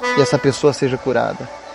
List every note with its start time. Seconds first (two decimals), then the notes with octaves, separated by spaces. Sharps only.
0.02 B3